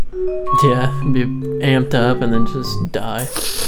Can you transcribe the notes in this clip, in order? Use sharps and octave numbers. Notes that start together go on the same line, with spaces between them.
F#4
D#5
C#6
C#3
C4
A4
F#4
G3
D6
G#2